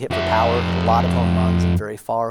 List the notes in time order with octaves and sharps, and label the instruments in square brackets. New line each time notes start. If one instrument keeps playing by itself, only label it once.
[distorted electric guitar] F2 E5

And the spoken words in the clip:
hit for power, hit a lot of home runs and very far